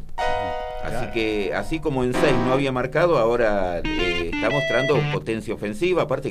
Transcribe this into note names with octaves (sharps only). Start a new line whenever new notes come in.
B4 D#5 F5 F#5 A#5
F3 C4 D#4 E4 F#4 G4
D#4
F4
D4
E5
D3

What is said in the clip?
Uh -huh. Así claro. que, así como en 6 no había marcado, ahora eh, está mostrando potencia ofensiva, aparte